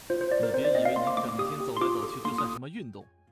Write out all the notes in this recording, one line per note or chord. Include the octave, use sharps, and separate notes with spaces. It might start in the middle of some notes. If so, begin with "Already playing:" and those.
F4 C5
C5
F4 D5
A#4
C4 C5
D5
C4 D#5
F5
A#3 C6
D6
A#3 D6
D6
G4 D#6
G4
C6
F4 D6
A4
A#3 C6
D#6